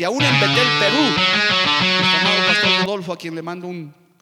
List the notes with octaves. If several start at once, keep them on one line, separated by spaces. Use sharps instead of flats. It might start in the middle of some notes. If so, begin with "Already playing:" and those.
B2
C#3
D3
F#3
G#3
F#3
D3
F#3
F#3
F#3
G#3
F#3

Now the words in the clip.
Y aún en Betel, Perú, nuestro amado pastor Rodolfo, a quien le mando un